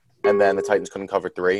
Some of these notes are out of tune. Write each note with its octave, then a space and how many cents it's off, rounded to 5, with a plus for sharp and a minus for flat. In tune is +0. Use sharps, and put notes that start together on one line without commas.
G4 +45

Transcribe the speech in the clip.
and then the Titans couldn't cover three?